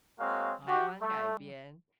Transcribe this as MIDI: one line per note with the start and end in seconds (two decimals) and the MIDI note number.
0.20 0.53 56
0.20 0.53 58
0.20 0.53 60
0.20 0.53 66
0.20 0.53 73
0.20 0.53 77
0.67 0.88 66
0.67 0.88 67
1.02 1.34 57